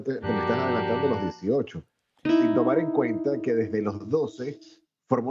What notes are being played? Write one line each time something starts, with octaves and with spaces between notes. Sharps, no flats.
G2 F3 A#3 D4 F#4 G4 F#6
D#4 E4